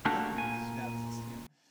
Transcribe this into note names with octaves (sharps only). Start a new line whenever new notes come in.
A3 A#3 D4 F#4 G4 A4
A#2 G#5